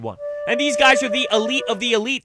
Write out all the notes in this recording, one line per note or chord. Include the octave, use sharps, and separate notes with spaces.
D5
B4